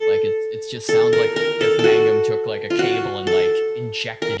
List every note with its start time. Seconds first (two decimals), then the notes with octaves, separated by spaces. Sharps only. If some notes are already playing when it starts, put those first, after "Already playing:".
Already playing: A4
0.89 A4
1.13 A#4
1.36 A#4
1.61 A4
1.79 A4
1.84 F#4
2.70 F4
2.79 F#4
3.27 A4
4.22 A#4